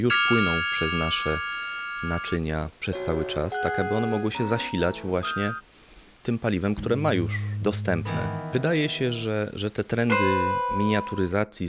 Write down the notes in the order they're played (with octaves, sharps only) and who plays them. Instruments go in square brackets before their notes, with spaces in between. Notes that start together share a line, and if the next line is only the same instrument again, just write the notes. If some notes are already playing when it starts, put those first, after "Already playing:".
[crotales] D6 F6 G#6 C#7 E7 F7
[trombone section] B1 C3 [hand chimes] F#4 C#5
[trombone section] G#4 [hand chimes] F#5 F#6
[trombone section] B3 C#4 [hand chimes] A#5
[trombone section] E3 A3
[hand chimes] D#6 F6 G6
[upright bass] G#2
[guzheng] D#3 E3 B3
[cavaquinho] B4 C5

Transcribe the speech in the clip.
już płyną przez nasze naczynia przez cały czas, tak aby one mogły się zasilać właśnie tym paliwem, które ma już dostępne. Wydaje się, że, że te trendy miniaturyzacji